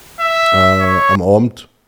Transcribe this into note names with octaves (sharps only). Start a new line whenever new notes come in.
E5
C#5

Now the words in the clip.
äh, am Abend